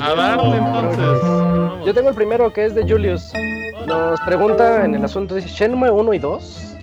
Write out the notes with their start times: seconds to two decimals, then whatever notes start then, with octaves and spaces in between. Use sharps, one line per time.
0.16 C4 F5
0.43 A#2
0.99 C3 B4 D5 D6
1.22 F3
2.82 F2
3.35 A3 A#6 D#7
3.88 A5 E6 F#6
4.48 G4 A4 D#5
4.77 G#3 A#3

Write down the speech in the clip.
A darle entonces. Vamos. Yo tengo el primero que es de Julius. Nos pregunta en el asunto, dice Shenmue 1 y 2.